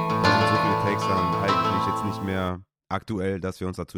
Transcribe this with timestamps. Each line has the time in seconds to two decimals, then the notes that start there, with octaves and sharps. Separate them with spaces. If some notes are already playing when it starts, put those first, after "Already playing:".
Already playing: E3 A3
0.10 A2
0.24 A2 D4 F4
0.41 A3
0.55 E3
0.71 A2
0.87 A2
1.01 A3
1.17 E3
1.33 A2
1.48 A2 C4 E4
1.64 A3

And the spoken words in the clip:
da sind so viele Takes dann eigentlich jetzt nicht mehr aktuell, dass wir uns dazu